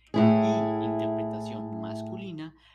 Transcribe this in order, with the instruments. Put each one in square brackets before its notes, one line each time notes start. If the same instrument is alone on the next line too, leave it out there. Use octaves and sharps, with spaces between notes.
[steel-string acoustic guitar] A2 E4 G#4